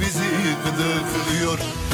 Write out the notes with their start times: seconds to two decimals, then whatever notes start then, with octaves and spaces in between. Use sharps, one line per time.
0.14 A2 D#3 F4 F#5 D6 G6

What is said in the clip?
bizi gıdıklıyor